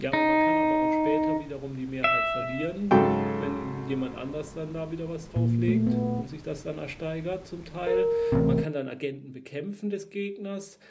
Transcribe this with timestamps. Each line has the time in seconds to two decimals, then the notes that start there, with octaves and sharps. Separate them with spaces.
0.13 D#4
2.04 E5
2.91 G#2 C#3 F#3 A4 G5
5.36 A#2
5.68 A3
5.87 B3
7.87 A#4
8.32 A1 C3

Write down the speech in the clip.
Ja, aber man kann aber auch später wiederum die Mehrheit verlieren, wenn jemand anders dann da wieder was drauflegt und sich das dann ersteigert zum Teil. Man kann dann Agenten bekämpfen des Gegners.